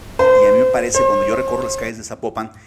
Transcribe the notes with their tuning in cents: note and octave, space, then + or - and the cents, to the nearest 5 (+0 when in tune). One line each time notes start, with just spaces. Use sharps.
C5 -30
C5 +35